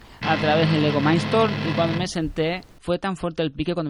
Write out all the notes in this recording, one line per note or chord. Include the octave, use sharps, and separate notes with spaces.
D2 G#2